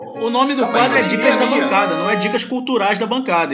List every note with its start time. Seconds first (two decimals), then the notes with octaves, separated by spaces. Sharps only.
0.14 C#4
0.41 C#5
0.69 A#4
0.95 D#4
1.22 C4
1.50 C#4
1.76 D#5
2.04 G#4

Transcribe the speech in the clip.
o nome do quadro é Dicas da Bancada, não é Dicas Culturais da Bancada.